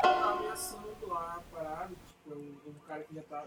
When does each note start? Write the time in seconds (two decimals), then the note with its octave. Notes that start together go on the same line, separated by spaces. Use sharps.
0.03 D4 F4 F#4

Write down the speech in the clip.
que tá ameaçando lá a parada. Tipo, é um, um cara que já tá.